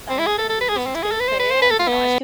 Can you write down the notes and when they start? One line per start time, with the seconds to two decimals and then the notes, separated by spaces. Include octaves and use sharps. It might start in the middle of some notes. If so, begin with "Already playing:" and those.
0.10 C4
0.18 E4
0.26 G#4
0.38 A4
0.49 A4
0.61 B4
0.69 G#4
0.78 B3
0.86 C4
0.95 E4
1.03 G#4
1.11 A4
1.20 B4
1.28 C5
1.40 B4
1.51 C5
1.62 B4
1.71 A4
1.80 F4
1.88 B3